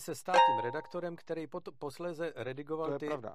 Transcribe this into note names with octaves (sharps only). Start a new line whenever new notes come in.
C5 G#5 A#5